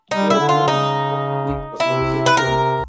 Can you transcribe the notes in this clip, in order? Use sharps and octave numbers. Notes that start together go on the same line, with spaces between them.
G3 D#4
E4
D3
F4
C#3 D#4
C3 E4
B4
C3 A#4